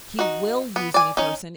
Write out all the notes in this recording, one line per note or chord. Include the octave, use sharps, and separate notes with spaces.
D#4 F#4
B3
D5 G#5
C#4 D#4